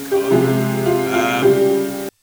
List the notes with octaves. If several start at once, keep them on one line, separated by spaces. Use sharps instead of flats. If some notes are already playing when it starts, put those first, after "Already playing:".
Already playing: C#3
G4
C3 F3 G#3
F4
F4
C#3 G3 G4